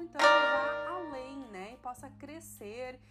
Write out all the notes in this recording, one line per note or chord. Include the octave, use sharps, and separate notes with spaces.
D#3 A#4 D5